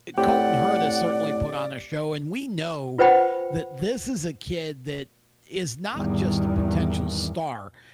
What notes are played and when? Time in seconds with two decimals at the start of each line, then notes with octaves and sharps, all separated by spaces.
0.18 A2 C4 G4 D5 F#5
2.98 F4 B4 C5 F#5 G5 B5
5.93 G#1 E2 D#3 G3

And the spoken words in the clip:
Colton Herta has certainly put on a show, and we know that this is a kid that is not just a potential star.